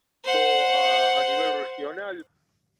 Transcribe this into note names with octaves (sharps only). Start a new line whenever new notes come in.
C5 F#5